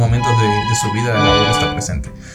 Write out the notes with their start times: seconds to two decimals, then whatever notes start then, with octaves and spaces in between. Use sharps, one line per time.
0.17 G#5 B5
1.15 D3 B4 F#5 G#5 D6 F#6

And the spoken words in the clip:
momentos de, su vida el abuelo está presente.